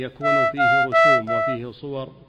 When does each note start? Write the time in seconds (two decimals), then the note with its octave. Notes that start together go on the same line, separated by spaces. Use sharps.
0.24 E5
0.59 F5
0.93 E5
1.29 E5